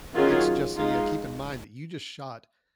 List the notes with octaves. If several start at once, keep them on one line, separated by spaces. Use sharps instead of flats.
D#3 F#3 C#4 F4 G#4
G#3 D#4 F4